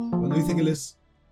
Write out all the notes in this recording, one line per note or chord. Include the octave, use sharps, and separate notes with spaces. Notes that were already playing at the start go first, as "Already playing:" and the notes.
Already playing: A#3
F3
D4
F3